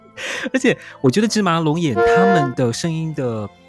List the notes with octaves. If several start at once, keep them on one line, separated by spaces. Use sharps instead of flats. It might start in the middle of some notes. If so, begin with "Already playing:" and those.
F4 A#4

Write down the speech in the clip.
而且我觉得芝麻龙眼他们的声音的